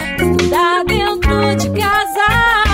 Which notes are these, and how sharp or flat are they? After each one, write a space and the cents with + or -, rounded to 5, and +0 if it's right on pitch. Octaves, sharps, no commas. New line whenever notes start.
F4 +25
C#5 +10
G5 +10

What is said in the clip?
Estudar dentro de casa.